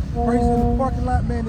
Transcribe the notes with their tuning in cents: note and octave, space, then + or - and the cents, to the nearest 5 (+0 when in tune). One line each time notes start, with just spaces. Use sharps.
A#3 +40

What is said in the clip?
Praise in the parking lot, man.